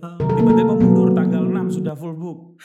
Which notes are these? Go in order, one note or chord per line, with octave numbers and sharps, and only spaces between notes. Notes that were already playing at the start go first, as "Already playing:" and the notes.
C3 D#3 F#3 A#4
A4
A#3 A#4
A3 A4
B2 F#3 B3